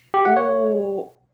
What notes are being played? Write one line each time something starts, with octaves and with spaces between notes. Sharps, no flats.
G4
F#5
C#5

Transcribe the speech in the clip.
o,